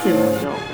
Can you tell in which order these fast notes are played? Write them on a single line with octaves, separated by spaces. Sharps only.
E4 A3 C#5 C5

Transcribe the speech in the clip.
シューマンじゃ